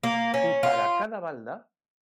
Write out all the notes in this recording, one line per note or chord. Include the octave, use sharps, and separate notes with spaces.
A#3
C#4
F4